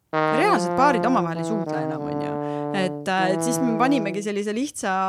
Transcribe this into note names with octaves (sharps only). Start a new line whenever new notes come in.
D#3
F3
E3
D#3
D3
E3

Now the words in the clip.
reaalsed paarid omavahel ei suudle enam, on ju. et, äh, et siis me panimegi sellise lihtsa